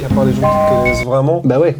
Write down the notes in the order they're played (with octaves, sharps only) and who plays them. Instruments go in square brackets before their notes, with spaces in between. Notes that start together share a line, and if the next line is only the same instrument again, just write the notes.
[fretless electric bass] G2 G#3 C4
[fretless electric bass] G2 [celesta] D#5 G5 C6
[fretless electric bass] A#1 [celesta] C#7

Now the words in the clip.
Qu'à part les gens qui te connaissent vraiment, Bah ouais.